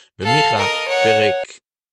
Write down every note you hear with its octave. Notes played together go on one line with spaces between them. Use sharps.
A4 F5
A#4 D#5
C#5 F#5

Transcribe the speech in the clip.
במיכה פרק